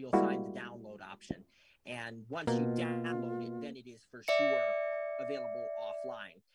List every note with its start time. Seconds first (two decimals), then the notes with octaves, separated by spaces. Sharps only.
0.13 G3 G#3 A#3 E4 F#4
2.47 B2 A#3 F4
4.28 D5 E5 C#7